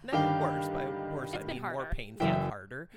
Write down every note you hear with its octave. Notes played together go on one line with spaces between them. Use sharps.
G2 D3 D#3 G4 F5 G5
F#1 E3 E5 G5